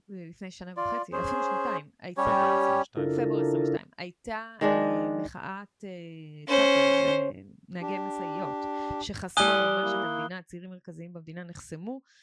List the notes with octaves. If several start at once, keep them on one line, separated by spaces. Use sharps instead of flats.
F4 D5
C#4 G#4 C5
G3 C#4 G4 C#5
C#3 D4 E4 F4 A4 A#4
D#3 G#3 D4
C#4 C5
D4 G4
A2 G3 F#5 G#5 D#6 F#6 G7
A#3 E4